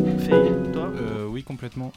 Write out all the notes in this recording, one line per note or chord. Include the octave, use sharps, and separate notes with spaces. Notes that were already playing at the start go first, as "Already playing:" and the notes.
Already playing: F#2 D#3 F#3 B3
F2 C#3 F#3 G#4 B4